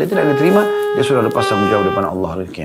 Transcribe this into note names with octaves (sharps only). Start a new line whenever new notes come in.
G#4
G4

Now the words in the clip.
Dia tidak diterima, dia sudah lepas tanggung jawab depan Allah.